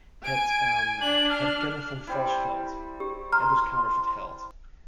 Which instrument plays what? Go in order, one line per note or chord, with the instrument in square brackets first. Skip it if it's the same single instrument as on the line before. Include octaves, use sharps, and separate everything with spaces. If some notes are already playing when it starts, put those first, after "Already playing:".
[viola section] G#5 [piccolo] D7
[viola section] D4 [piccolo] F#7
[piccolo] F6
[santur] G3 C4 E4
[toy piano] G4
[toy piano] A#5 [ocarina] C6 [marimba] F6